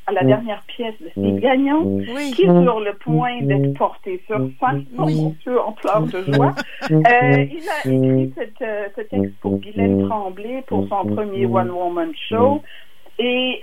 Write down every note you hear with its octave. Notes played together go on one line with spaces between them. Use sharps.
C3
G2
G2
F3
D#3
C#3
C3
C#3
D#3
D#3
C#3
D#3
C#3
C3
G2
G2
G2
G2
G#2
A#2
G#2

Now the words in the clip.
à la dernière pièce de Steve Gagnon, qui est sur le point d'être porté sur scène. Oh mon Dieu, en pleurs de joie. euh, il a écrit cette, ce texte pour Guylaine Tremblay pour son premier One Woman Show. Et